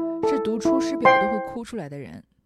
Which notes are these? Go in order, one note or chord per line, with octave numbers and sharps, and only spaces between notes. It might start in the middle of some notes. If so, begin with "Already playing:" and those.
Already playing: E4
A4
E4
C5 G5 C6